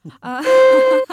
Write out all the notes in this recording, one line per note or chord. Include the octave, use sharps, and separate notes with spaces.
C5